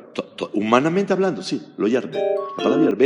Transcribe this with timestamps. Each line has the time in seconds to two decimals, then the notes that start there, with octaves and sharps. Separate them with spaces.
2.12 G4 G#4 D5 D#5 G5
2.37 C#6
2.59 C4 C#4 E4 F4 A4 F5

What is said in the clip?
to- to- humanamente hablando, sí, lo yarbe. La palabra yarbe